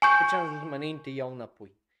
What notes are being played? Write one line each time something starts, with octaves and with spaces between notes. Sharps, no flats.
G#5 C#6 G6